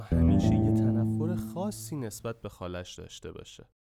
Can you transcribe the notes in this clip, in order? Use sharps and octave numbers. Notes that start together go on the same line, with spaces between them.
E2
G2
A2